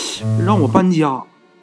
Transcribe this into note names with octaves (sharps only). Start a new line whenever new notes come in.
A2